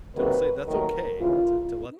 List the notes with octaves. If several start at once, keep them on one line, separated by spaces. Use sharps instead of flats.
C3 D#3 F#3 A#3 B4
D#2 D#3 F#3 A3 A#4
D#2 C#3 E3 F4